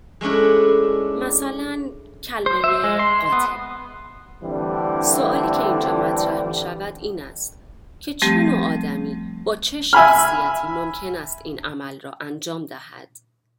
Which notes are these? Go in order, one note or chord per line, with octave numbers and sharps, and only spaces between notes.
G#3 A3 C#4 D4 E4
C5
E5
G#3
C6
B3
D3 E3 G3 A3 C4 D4
F3 G3 A3 C4 G4
E5 G#5 B5 F6